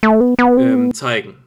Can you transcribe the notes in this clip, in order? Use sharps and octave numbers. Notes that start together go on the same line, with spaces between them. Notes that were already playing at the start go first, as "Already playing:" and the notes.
A3
B3
B3
C4
B3